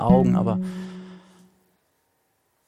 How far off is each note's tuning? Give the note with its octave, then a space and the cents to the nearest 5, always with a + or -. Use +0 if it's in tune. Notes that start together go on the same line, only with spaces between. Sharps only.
F#3 -5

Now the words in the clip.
Augen, aber